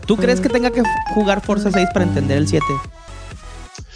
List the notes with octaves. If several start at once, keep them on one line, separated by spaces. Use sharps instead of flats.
F#3
A#4
A5
G#5
G#3
F5
G2
C#6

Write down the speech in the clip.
¿Tú crees que tenga que jugar Forza 6 para entender el 7?